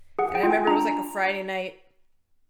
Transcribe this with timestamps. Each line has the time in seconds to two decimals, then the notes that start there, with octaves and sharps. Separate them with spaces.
0.19 G#4 F#5
0.35 G5
0.43 F4
0.51 G#5
0.67 D4 A#5